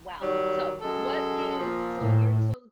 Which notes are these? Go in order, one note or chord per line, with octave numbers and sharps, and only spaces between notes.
D#3 F#3 G3
F#2 G#3 A4
A#2 F3
A2